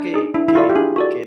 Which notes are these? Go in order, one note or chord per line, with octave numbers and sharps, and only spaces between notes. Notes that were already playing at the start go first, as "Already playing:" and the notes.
Already playing: D4
D#4 G#4
D4 E4
E4
F4 F#4 A4 D5
G4
D4 G#4
F#4 A4 D5